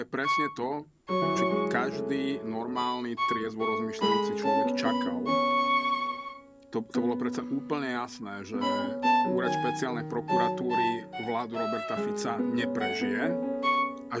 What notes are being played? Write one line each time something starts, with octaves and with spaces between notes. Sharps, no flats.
C#6
F#3 C#6
E3
F#3
G#3
A3
B5
C#6
A3 C#6
G#3 B5
C#4 A5
C#4
B3
B3 B5
B3
C#4 C#6
B3
B3
C#4 B5
C#4
B3 A5
F#3
D#3 G#5
D#3
F#3 A5
A5
F#5
E5
G#3
B3
C#4
A3 F#5
B3
C#4
C#4
C#6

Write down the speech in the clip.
je presne to, čo každý normálny, triezvo rozmýšľajúci človek čakal. To, to bolo predsa úplne jasné, že úrad špeciálnej prokuratúry vládu Roberta Fica neprežije a